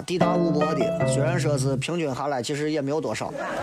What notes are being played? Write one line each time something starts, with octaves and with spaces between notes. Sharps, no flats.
D2 D3 F3 E5
D#5
E5
D2 C3 E5